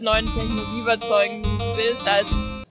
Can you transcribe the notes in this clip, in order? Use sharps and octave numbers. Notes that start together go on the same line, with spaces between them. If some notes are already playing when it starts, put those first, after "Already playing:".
D3 D#4
D3 D4
C3
D#4
G#2 C4
D4
A#3
G2 G#3
A#3
C4
C4
D4
F4
G4
D#4
D4
G#2 C4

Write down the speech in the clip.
neuen Technologie überzeugen willst, als